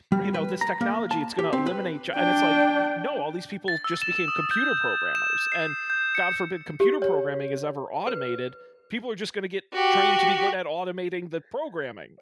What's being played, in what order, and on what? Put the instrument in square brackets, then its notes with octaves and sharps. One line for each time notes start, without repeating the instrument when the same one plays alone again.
[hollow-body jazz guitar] G3
B4
A#5
A#3
A5
G4
C4
B4
[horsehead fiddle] D4 G5
[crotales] A6
E6
E7
D#6
G6
E7
C7
G6
C#7
[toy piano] G4
C#5
B4
[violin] F#4 G4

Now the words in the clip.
you know, this technology it's going to eliminate, jo- and it's like no, all these people just became computer programmers. And God forbid computer programming is ever automated. People are just going to get trained to be good at automating the programming.